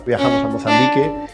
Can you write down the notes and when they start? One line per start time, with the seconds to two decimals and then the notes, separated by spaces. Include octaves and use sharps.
0.19 C#4
0.68 D4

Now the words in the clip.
Viajamos a Mozambique